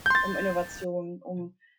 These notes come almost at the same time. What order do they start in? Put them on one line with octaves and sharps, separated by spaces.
G6 C6 A6